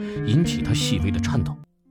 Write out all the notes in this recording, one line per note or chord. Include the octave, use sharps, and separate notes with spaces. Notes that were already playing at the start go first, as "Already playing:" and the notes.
Already playing: G#3
D3
D2 A#3
D4
D3
B3
F#2 A#3
D3